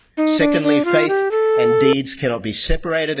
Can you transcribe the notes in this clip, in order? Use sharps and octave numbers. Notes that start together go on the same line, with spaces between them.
D#4
D4
D4
F4
G4
A4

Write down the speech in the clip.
Secondly, faith and deeds cannot be separated.